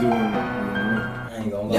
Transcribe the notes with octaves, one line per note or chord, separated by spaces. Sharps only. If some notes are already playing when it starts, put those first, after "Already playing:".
Already playing: D2 C3 A3 E5 F5
G5
B1 B2 B3
G6
F6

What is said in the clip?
he won, he won a ring. I ain't gonna lie.